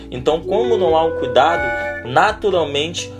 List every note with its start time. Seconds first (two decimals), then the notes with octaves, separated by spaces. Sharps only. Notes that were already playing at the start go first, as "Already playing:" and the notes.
0.44 F#4
0.94 B4
1.47 D5 F#5 G#5 F#6